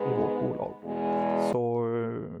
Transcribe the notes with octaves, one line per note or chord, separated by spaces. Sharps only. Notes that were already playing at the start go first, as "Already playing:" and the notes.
Already playing: G#2 G#3 B3
E2 B2 G#3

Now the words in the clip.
i vårt bolag. Så